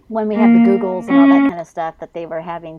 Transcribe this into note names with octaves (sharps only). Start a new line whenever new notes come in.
A#3
C#4